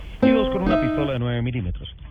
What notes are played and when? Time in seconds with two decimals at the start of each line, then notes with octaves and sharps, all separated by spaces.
0.22 C4
0.66 D#4 D#5 E5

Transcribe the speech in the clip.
y dos con una pistola de 9 milímetros.